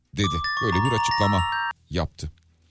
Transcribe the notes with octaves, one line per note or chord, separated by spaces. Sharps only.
D6
A6
C#6
A#5
F7
A#5
A#6
E6
F7
G6